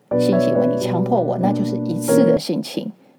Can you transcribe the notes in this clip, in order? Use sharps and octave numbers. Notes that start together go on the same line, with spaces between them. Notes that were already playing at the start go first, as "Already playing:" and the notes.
B2 F#3 B3 D4 B4 D5
C#5 E5
B4 D5
B2 G3 B3
B2 A#3 D4
E3 A#3 C#4 A#4 C#5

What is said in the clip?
性行为，你强迫我，那就是一次的性侵。